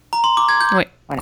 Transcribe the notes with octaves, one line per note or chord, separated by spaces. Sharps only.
A#5
C6
D6
G#6
G6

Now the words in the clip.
Voilà.